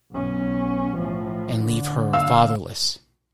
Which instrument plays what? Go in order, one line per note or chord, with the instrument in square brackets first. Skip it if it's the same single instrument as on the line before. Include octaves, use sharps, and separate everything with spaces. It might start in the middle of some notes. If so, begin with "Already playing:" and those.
[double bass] B1 C#4
A2 F3
D3
[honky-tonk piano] F5 E6